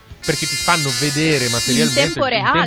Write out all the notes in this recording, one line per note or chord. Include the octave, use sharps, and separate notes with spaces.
F4
B3
F4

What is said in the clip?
perché ti fanno vedere materialmente tempo reale.